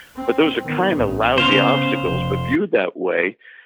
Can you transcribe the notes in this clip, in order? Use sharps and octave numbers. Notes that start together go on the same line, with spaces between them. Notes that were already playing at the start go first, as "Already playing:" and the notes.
C4
D#3 B3
A1
C#3 B3 C5 F5
F1